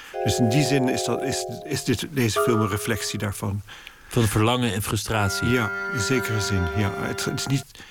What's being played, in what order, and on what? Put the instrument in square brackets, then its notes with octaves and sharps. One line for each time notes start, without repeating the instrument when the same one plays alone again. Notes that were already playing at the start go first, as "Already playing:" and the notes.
[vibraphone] F#4 G#4 C5 D#5 F5 G5
[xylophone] G#4 E5 D6 D#6 F6
[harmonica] G3 F5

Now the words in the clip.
Dus in die zin is, dat, is, is dit, deze film een reflectie daarvan. Van verlangen en frustratie. Ja, in zekere zin. Ja. Het, het, is niet,